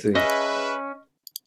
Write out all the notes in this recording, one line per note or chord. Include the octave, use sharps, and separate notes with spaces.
C#4 G#4 B4 D#5 E5